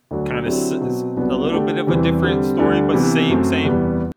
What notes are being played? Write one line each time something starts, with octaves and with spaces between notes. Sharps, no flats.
D2 D3 F#3
D3 F#3 C4 E4 G4
B2 F#3 C4
C2 C3 F#3 B3 D4
D3 A3 D4 G4
E2 C3 E3 G3 C4
D3 G3 C4
D2 D3 G3
C3 E3 B3
F#2 F#3 A3 C4 F#4
E2 C3 G3 B3